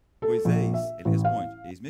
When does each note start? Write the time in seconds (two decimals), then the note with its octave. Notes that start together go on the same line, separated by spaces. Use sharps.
0.22 A4
0.45 A#1
0.74 E5
1.05 A1
1.25 F5